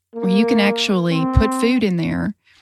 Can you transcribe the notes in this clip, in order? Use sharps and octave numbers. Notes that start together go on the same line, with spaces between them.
A#3
C4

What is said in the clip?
where you can actually put food in there